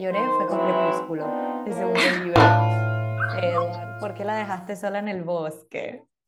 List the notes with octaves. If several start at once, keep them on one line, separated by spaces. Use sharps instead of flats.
D#3 C5
G#2 E3 F#3 C4 E4
B3 C4 D4 D#4 F4
A2 A3 A#3
A2 E3 D4 F4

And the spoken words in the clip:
lloré fue con Crepúsculo, el segundo libro. Edward, ¿por qué la dejaste sola en el bosque?